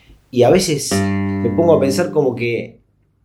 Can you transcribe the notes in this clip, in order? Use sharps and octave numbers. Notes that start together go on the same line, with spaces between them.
G2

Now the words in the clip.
y a veces me pongo a pensar como que